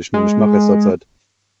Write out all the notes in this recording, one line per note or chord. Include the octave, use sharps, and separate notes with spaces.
G#3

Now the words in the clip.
Ich meine, ich mache es seit, seit